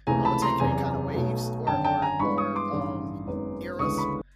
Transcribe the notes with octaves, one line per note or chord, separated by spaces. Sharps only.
C#2 C3 E3 A3 G#5 A#5
A5 B5
A#5 C6
F#1 E2 C3 G#5 A#5
B1 B2 F#3 A3
G#1 F#2 D3 G5 A5
G5 A5
G#5 A#5
G2 E3 G#3 B3 B5 C#6
C#6 D#6
C6 D6
A1 G2 D#3
G#1 F#2 D#3 G#3 B3
D2 C#3 E3 G#3 B3 C#6 D#6
B5 C#6